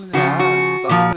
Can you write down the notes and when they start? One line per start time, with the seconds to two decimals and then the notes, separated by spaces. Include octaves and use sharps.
0.13 C#3 F3 F#4
0.39 F#4
0.89 A#2 F3